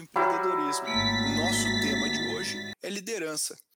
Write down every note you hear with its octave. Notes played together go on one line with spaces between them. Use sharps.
F#3 G3 E4
G#1 A3 A#3 A6 B6